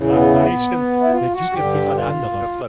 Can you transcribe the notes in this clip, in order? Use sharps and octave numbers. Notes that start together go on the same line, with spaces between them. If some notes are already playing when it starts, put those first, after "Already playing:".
Already playing: E2 C#3 E3
B3
E4
F4
F#4
G2 D3 G4
F4